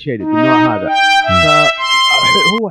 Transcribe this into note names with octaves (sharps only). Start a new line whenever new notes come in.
D#4
G5
E5
C6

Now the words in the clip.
shaded النوع هذا. مم. فهو